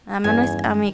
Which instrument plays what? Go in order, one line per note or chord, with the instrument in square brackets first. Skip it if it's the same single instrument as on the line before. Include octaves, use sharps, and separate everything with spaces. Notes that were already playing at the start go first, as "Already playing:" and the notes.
[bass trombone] E2 [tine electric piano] G2 G3 C#4 [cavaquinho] G#5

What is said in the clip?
nada más no es a mí